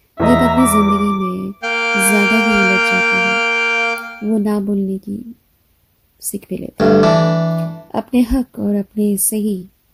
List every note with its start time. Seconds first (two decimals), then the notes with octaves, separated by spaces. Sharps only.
0.20 E2 B3 D#5 E5 A#5
0.61 D6
1.63 A#3 F5 G5 F6 G6
6.80 D2 G2
7.03 E3 D4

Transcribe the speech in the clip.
जब अपनी ज़िंदगी में ज़्यादा ही उलझ जाते हैं। वो ना बोलने की सीख भी लेते हैं। अपने हक और अपने सही